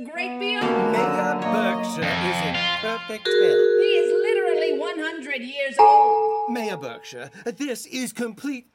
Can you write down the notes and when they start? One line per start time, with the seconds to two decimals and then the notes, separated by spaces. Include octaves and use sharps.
0.16 B3
0.61 D#2 A#3 C#4 F#4 A4
0.94 D3 F#3 A#5 E6
1.42 A#3 C#5 D#5
2.02 F2
2.55 F4
3.25 F#4 G#4 A#4
5.79 A4 G#5 A#5